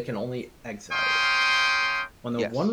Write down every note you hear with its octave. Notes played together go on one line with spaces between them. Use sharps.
A#3 C#4 F5 G5 C6 D#6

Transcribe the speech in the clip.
can only exile it. When the Yes. One